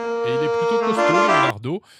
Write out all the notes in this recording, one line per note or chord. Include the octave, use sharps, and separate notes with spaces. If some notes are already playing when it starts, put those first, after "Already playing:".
Already playing: A#3
A3
D4 F4
D4 F4
E4 G4